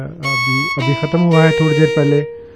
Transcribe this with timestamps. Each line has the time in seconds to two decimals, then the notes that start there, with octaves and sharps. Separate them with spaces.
0.24 C#6
0.81 E4
1.32 A#4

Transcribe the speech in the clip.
ابھی ابھی ختم ہوا ہے تھوڑی دیر پہلے